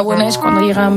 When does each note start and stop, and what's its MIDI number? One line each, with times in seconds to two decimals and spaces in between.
0.09 0.20 53
0.21 0.37 47
0.42 0.64 63
0.73 0.92 41